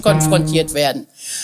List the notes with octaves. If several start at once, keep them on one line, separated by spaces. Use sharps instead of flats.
D#3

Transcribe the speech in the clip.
konfrontiert werden